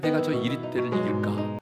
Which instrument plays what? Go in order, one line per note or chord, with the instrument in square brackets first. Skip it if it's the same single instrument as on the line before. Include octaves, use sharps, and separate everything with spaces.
[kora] D#3 [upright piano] B3
[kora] E4
B2
E4
D#4
B2
[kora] F#3 [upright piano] G#3
[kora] G#2
D#4
D#4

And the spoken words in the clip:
내가 저 이리 때를 이길까?